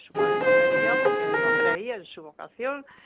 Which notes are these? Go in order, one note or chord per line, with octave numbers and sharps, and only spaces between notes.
G#4
C5
C5
G#4
A#4